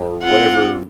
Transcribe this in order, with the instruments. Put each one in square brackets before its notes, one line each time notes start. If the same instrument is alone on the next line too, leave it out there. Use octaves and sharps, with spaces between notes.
[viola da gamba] C4 F4 [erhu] F#5